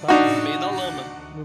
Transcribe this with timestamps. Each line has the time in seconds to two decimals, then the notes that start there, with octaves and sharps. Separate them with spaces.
0.08 D4 D#4 F#4